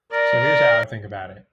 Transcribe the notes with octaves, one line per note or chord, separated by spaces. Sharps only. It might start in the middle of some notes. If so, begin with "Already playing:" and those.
A#4 D5
D5